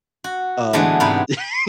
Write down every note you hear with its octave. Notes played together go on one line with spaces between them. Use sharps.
F#4
D3 E3 G#3 A3 B3
G#2 C3 B3 B4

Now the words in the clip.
Um,